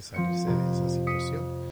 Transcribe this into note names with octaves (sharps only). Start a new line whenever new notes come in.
F3 C4 C#7
F2 C3
D#6 B6 C#7